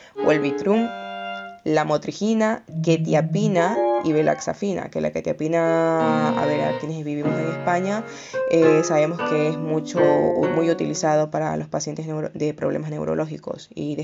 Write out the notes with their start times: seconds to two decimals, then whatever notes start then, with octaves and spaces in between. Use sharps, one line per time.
0.16 D3 G#4
0.72 G3 F5
2.69 D#3 E3
3.57 G4 G#4 A#5
3.75 F4 D5 G#5 C6
4.10 G5 C#6
5.65 G#4 B4
6.00 B2 A#3 A#4 C5
6.37 A#6
7.22 C#3 F#3 G#3 A#3 C#4 D#4
8.33 C5
8.62 F4 G#4 E5
9.19 B3 D4
9.96 G#2 F3
10.43 F#3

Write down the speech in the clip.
Welbitrum, lamotrigina, ketiapina y velaxafina, que la ketiapina, a ver, a quienes vivimos en España, eh, sabemos que es mucho, muy utilizado para los pacientes de problemas neurológicos y de